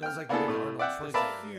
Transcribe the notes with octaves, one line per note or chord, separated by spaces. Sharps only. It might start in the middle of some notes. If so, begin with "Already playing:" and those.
G5 F6
A#3 B3 D4 E4 G#4 A4
A2 A3
D5 E5 F#5 G5
A#4 B4 D5 E5 F5 A5